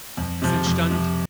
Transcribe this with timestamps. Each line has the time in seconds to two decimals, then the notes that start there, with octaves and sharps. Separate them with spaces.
0.17 F2
0.42 C3 F3
0.67 F2
0.90 C3 F3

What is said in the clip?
Es entstand